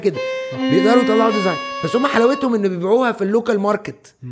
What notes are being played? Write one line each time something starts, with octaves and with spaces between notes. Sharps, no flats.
C5
C4
C#5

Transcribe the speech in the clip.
كده. بيقدروا يطلعوا design بس هم حلاوتهم إن بيبيعوها في ال local market